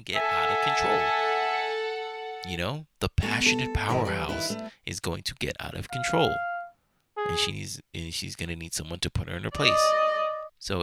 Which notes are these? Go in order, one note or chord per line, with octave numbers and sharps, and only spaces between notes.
A4 E5 F#5 G#5
A3 B3
A4
G#2 D#3 E4 A#4 D#5 A5
E3 G3
D#3 E4 B4
A3
F5
G#4
D5 D#5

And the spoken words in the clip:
get out of control. You know, the passionate powerhouse is going to get out of control. And she needs and she's going to need someone to put her in her place. So